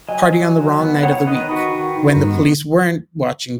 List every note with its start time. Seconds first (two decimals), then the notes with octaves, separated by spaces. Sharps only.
0.09 F#3 D#5 G#5
0.32 F#3
0.56 F#3
0.79 B3
1.03 B3 C#5 F#5
1.27 D#3 B4 D#5
1.51 D#3 F#4 B4
1.75 D#3
1.98 D#3
2.22 B3